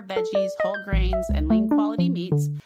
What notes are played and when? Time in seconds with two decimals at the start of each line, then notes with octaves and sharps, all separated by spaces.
0.16 A4
0.35 D5
0.60 D#5
0.74 G6
0.93 A1
1.13 E5
1.29 C#2
1.50 A3
1.71 D4
1.98 F3
2.32 D3